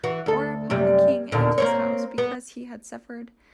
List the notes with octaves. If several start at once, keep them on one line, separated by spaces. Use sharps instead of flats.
E3 F#4
D2 A4
F#2 C3 G3
D#2 A#2 D3
A#3 C4 C#5
B3